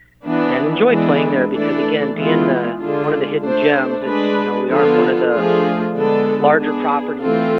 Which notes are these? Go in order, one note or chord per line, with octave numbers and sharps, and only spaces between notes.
E3 B3 D4
E3 G#3 B3 D4
E3 A3 D4 A4 D5
E3 G#3 B3 F4
D3 G#3 D4 F4
A3 D4 A4 C5
G#3 D4 G#4 B4
D3 F3 B3 F4 A4
F3 A3 D4 F4 G#4
D3 G#3 B3 D4 A4
B3 D4 G#4
E3 A3 C4 F4 A4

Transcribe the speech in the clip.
and enjoy playing there because again, being the, one of the hidden gems, it's you know we aren't one of the larger properties